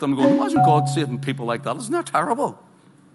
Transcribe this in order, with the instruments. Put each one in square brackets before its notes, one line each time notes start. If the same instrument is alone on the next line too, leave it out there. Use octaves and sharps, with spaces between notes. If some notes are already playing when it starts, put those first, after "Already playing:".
[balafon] C4 D4 C#5
[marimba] C#3 F#5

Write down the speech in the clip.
them and go, imagine God saving people like that. Isn't that terrible?